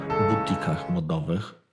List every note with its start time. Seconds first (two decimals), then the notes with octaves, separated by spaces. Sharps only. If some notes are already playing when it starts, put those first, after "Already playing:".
Already playing: F#2 C#3 E3 G#3 C#4
0.10 A4